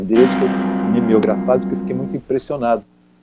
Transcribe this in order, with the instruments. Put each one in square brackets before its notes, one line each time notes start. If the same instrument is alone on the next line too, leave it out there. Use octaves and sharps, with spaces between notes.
[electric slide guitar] F#3 G3 A#3 C4 F4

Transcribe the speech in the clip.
deles, que eu, mimeografado, que eu fiquei muito impressionado.